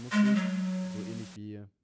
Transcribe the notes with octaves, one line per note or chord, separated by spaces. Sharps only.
G#3
G#3
F#3